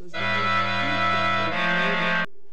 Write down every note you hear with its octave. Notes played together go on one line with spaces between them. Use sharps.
A2 G3 B4 E5 F5 E6
F3 F#3 G#3 A3 C5 F5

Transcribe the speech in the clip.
is that we hate God and our neighbor.